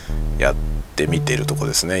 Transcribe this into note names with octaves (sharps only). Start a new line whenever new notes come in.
D#1
D3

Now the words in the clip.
やってみてるとこですね。